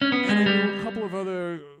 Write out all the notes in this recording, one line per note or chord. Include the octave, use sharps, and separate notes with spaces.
C#4
B3
G#3
G3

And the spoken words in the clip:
And I knew a couple of other